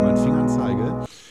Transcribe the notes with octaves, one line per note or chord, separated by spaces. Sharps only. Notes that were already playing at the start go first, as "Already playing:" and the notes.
Already playing: B1 B2 G#3 B3 D#5